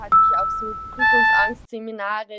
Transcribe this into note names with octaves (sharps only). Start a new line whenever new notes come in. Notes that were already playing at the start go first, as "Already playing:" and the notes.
E6
A5